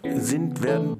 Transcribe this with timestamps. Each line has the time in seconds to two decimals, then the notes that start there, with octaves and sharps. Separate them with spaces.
0.04 C#3 E3 B3
0.67 E3 A3 D4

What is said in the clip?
sind, werden,